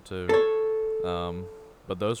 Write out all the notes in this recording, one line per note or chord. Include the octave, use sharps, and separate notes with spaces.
A4 C#5